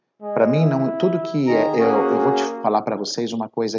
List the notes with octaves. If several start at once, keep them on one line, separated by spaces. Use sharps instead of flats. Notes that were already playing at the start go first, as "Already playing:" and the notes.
G#3
E4
D#3 G#4 A#5
A#3 C#4 F#4 G#4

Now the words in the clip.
para mim não tudo que é, eu, eu vou te falar para vocês uma coisa